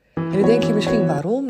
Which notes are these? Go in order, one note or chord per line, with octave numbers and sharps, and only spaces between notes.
E3
B3 F#4 C#5
E3
B3 F#4 C#5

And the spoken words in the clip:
En dan denk je misschien waarom?